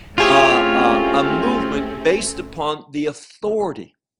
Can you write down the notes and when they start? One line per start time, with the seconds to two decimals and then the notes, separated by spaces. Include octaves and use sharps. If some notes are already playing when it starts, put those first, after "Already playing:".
0.18 A3 C4 C#4 E4 F4 G4 G#4 C#5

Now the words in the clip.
uh, uh, a movement based upon the authority